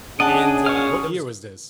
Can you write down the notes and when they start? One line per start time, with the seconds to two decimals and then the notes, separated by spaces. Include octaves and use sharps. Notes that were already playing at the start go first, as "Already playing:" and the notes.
0.20 C#4 D4 G#4 D#5 F#5 A5
0.66 C#6 F6